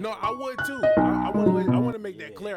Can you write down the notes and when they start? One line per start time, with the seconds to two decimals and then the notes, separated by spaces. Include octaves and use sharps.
0.23 C#6
0.58 F#6
0.83 D#5
0.97 B1
1.34 G#3
1.46 F#3
1.68 B2